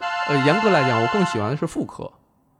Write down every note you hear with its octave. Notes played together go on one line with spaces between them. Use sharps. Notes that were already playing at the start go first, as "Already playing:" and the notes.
F5 A5 C6 E6 F#6